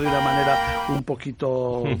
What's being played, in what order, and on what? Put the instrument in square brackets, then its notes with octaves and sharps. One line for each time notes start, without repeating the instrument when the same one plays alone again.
[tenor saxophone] A#3 [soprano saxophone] G5 [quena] B5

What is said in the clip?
de una manera un poquito